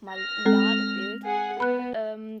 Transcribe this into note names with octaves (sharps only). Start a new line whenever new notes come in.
F6 A#6
G#3 C4 A4
G#4 F#5
B3 B5 F#6